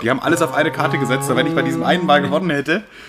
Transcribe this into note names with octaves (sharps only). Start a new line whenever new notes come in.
C3
C#3
E3
F#3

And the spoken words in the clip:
Die haben alles auf eine Karte gesetzt. Da wenn ich bei diesem einen Mal gewonnen hätte,